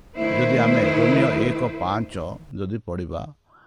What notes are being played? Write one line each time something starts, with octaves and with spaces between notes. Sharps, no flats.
D#3 A3 E4 B4 C5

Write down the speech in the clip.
ଯଦି ଆମେ ରୋମିଓ ଏକ ପାଞ୍ଚ ଯଦି ପଢ଼ିବା